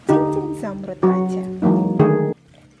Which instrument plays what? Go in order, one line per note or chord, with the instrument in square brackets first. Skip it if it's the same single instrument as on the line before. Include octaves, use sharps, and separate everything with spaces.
[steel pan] D3 D#4 G4
F#3 F#4
E3 F#3 G#3 A#3 D#4
D3 D#3 A3 G#4